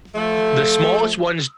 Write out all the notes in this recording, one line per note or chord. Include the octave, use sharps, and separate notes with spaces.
F3 A3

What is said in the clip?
the smallest ones.